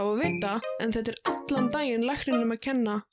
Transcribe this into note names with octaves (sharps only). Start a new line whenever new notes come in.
G2 C#3 F3 D7 D#7
C5 D#5
C#4 D#4 F4 A#4 C#5
D#3 G#3 D5
D#4 D#5 F5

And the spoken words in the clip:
að vita, en þetta er allan daginn lækninum að kenna